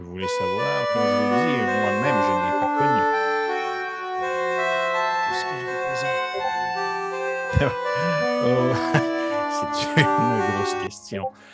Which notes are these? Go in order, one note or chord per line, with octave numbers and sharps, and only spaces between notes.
B4
D5
B3
F#4
C5
D4
D4
A4
G5
F#4
F#4
C5
E5
A5
F#4
C5
F#5
A5
G4
C5
B4
D5
B3
E4
D5
D4
D4
G4
F#4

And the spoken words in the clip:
vous voulez savoir? Comme je vous l'ai dit, moi-même, je ne l'ai pas connu. Qu'est-ce qu'il représente pour vous Oh, c'est une grosse question.